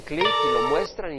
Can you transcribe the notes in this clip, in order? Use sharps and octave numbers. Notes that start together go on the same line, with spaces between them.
A4 A#4 D5 A#5